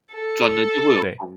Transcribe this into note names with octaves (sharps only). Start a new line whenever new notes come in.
A4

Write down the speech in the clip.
转了就会有对。